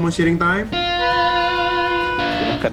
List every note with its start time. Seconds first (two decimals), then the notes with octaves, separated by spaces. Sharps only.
0.73 F4
1.01 B4
2.19 D4 F4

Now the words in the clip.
mau sharing time. Silahkan